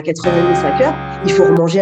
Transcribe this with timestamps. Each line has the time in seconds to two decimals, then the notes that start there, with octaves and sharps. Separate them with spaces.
0.24 C#2 F#3 D#5 G5
1.22 G4